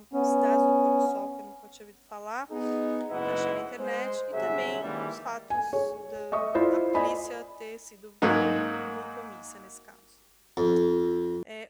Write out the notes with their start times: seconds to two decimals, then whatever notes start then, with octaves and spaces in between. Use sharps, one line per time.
0.13 B3 C#4
2.50 B3 D#4 G#4
3.09 F#1 G#2 E4 B4 D#5 F#5
3.79 G#3 C5
4.32 G1 C3 F#3 G#4 E5
4.82 D#3 E3 G3 G#3 A#3
5.50 G#5
5.73 G#4 C#5
6.32 D#5 E5 C#6 D#6
6.55 E4 F4 C5 D5 D#5
6.95 D5 D#5 G#5 B5
8.22 G#2 F#3 A#3 D#4
10.57 F2